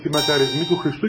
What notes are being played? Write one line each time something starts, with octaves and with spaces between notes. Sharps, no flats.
G5 A#5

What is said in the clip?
και οι μακαρισμοί του Χριστού